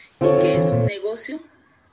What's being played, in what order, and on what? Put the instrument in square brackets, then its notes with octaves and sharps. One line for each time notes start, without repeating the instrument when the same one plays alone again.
[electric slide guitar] D3 [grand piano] C4 F4 A4 C#5
[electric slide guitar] D#3
D3 E3
A#2